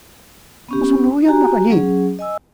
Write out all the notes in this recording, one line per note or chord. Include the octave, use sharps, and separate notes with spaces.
B3 C#4 G4
F#4 G4 G#5 A#5
F#3 C#4 G#4
D#5 G#5 E6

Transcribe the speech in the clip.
その牢屋の中に